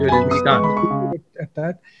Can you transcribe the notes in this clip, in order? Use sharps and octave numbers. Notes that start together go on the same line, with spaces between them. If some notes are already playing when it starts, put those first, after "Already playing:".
Already playing: F#2
G#5
B3 B5
D#6
G#3 C#6
B5
C#6
C#3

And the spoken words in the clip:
Yeah, we can't. Uh, at that.